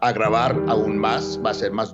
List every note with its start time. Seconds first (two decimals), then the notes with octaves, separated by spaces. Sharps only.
0.24 E2
0.52 D#3 G3